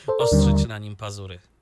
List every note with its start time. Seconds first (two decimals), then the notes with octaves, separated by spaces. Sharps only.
0.08 A4 C5
0.20 A#4 D5
0.32 D#2 D3 G3